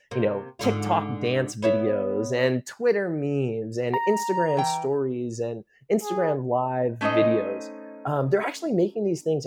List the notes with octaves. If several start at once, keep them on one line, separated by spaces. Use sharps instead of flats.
C3 A#3
G#2 D3 F4
B3 C#5 E5
A#5
E3 G5
G#4
A3 C#4 D#4 C5 D#5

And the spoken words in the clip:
you know, TikTok dance videos and Twitter memes and Instagram stories and Instagram live videos. Um, they're actually making these things